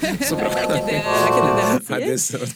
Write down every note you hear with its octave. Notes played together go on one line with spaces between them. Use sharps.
B2 F3
A#2 A3 F#4 C5 D5 A5